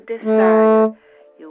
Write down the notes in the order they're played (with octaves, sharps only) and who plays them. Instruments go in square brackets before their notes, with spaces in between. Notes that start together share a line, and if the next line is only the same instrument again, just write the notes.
[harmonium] A3